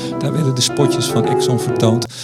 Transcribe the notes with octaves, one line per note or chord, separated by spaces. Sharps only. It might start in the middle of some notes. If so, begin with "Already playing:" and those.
Already playing: C3 E3 G3 B3
E4
F4
D3 G3 C4 E4
F4
G4 A4
F#4 G#4
F#4
A2 E3 G#3 B3 F4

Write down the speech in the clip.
Daar werden de spotjes van Exxon vertoond.